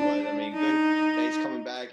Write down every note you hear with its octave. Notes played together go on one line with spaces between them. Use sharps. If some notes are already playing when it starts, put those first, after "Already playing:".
Already playing: D4
D#4